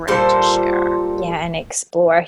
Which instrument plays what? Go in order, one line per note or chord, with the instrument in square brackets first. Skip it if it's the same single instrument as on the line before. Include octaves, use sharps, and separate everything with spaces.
[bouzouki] A#2 G3 A4 C5